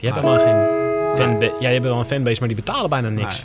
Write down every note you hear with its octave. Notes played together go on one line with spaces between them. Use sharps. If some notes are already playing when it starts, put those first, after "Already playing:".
E4 G#4